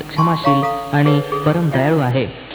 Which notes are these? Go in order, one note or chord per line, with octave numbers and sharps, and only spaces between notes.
G#5 A5 C6 C#6
C#5 F5 A#5 C#6
A4 F5 A#5 D#6
G#4 A#4 B4 C#5 F#5 G#5
C#4 G#4 A4
F4 E5 F#5 G#5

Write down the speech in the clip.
क्षमाशील आणि परम दयाळू आहे